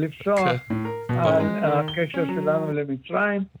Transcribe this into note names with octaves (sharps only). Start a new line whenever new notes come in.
C7
A2
A#4
B2
C#4
G#3
D#3
G7
C#4
F#3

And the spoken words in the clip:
לפסוח. כן. על הקשר שלנו למצרים